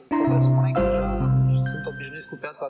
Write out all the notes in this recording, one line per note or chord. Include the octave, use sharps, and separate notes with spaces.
D4 E4 A#5 C6
C3 E5
G#1 G3 F4 C5 F5 E6
C3
G6